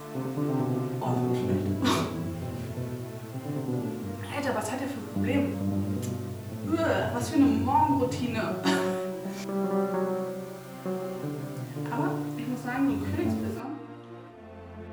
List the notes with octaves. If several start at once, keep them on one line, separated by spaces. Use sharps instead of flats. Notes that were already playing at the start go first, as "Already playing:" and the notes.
C3
C3
D3
C3
B2
B2
B2
A2
G2
G2
G2
E2
E2
F#2
B2
A2
C3
B2
C3
D3
C3
B2
A2
G2
G2
G2
G2
A2
B2
A2
G2
F#2
E2
B2
A2
F#2
G2
A2
B2
C3
D3
E3
G3
F#3
F#3
G3
G3
F#3
G3
F#3
F#3
D3
C3
B2
D3
D3
E2
F#2
G2
A2
A2